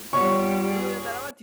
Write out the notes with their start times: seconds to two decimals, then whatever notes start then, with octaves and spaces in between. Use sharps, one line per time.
0.13 G2 G3 B3 F4 C#5 C#6
0.68 G#4